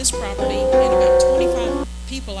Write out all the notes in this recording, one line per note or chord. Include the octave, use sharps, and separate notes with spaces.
B4
G#3 C4 D4
C4 F#4 B4 C#5
F#3
F4
C#4 D4